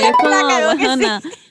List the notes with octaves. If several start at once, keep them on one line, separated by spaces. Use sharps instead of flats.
A5
D5
B5
F#5
B4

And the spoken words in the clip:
Y es como, que sí.